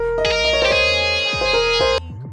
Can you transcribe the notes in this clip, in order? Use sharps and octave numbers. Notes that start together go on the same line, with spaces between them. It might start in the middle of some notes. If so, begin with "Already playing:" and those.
Already playing: A#4
D#5
G#4
A#4
D#5
C#5
G4 C5
G#4 C#5
C5
A#4
C5